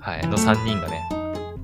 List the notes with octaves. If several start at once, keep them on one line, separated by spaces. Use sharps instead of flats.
E3
A3
B4
E5
A5
D#4
G#4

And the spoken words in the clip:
はい、の3人がね、